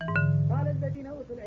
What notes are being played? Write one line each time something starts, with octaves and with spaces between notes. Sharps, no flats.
E3
G#2
D3